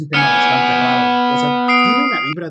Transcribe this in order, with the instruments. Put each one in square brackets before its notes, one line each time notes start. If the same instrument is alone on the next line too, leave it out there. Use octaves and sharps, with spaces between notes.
[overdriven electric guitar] B3 G#5 [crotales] F6 C#7
[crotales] D#6 C7 D7